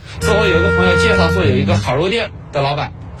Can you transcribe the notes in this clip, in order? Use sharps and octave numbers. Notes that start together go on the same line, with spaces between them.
E2 A#4
F2
F2
F2
G#2
G2
G#2